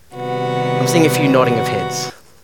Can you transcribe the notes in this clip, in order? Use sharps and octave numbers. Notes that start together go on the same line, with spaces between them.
C3 D#3 G3 B3 F#4
F#4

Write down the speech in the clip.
I'm seeing a few nodding of heads.